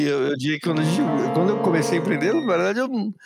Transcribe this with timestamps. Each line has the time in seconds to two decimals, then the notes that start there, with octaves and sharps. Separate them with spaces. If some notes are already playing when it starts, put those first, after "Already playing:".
0.65 C#3 F3 A#3
1.07 A3
2.24 A#6